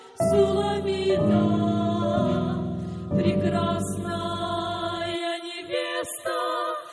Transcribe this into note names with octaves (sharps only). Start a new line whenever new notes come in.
F2 D3 G3 E5
D5
A#1 G#2 D#3 G#3 D#5
D5
E2 B2 F#3 D#5
G#1 G2 D3 F#3 D5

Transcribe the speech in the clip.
Суламита, прекрасная невеста,